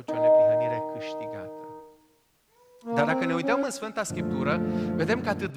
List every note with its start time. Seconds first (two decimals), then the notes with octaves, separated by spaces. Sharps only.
0.08 D#3 D#4
2.85 A#3
3.07 C4
3.42 C#4
4.10 F#2 A#2 D3 F3 A3